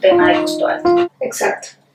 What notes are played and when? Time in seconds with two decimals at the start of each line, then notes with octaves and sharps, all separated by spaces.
0.11 F4
0.21 D#4
0.85 F4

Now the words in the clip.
tema de costo alto. Exacto.